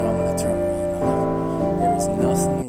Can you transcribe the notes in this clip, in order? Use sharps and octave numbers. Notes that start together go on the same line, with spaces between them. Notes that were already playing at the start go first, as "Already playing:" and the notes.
Already playing: F1 F2 C3 A3 D5
F2 F3 D4
A1 A2 A3 C4 G4
F2 D3 G3 D4 D5
F5
D5
G1 F2 F3 D4 G4 D5
D5